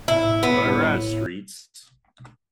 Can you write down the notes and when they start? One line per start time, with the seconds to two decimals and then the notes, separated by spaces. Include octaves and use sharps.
0.08 A2 E4
0.26 A2
0.43 B3